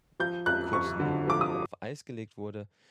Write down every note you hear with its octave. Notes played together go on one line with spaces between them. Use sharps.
F3 G6
F2 F#6
F2 C#6
D3
F3 D6
D#6